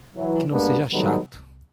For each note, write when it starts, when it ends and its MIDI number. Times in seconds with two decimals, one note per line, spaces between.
0.16 0.42 52
0.16 0.42 54
0.50 0.77 43
0.50 0.77 55
0.50 0.77 56
0.50 0.77 58
0.50 0.77 59
0.50 0.77 62
0.92 1.18 51
0.92 1.18 54
0.92 1.18 55
0.92 1.18 57
0.92 1.18 59
0.92 1.18 63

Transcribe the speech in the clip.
que não seja chato